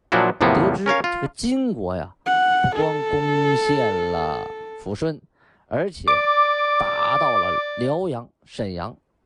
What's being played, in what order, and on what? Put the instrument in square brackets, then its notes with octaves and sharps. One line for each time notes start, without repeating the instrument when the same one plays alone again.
[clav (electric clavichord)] A#2 F3 F#3 D4 E4 F#4
E2 A2 C3 F3 A#3 B3
C#4 A#4 C#5 F5
F4
[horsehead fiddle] F#5
A4
[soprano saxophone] D5 [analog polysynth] D6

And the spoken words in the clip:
得知这个金国呀，不光攻陷了抚顺，而且打到了辽阳、沈阳，